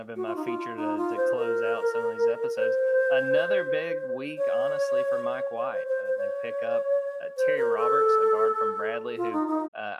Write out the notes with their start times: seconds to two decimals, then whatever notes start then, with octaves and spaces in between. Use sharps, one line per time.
0.16 F#4
0.26 F4
0.36 D#4
0.45 F4
0.77 D#4
0.97 F4
1.17 C5
1.37 A#4
2.57 C5
4.38 C#5
5.57 C#5
5.73 C5
5.87 C5
6.06 C5
6.18 C#5
7.37 C5
7.58 A#4
7.78 A4
9.17 F4
9.32 D#4
9.47 D#4